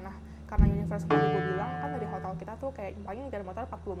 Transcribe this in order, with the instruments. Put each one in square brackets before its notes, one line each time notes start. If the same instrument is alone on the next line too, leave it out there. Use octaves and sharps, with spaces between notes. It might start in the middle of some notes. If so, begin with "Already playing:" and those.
[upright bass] F#2 E3
[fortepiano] D3